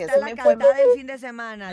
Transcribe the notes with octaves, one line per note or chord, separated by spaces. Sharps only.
C#5
D5
C#5
C#5
B4